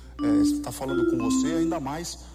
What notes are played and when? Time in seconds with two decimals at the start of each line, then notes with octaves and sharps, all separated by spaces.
0.19 D4
0.89 F4
0.94 E4
1.20 C4
1.45 E4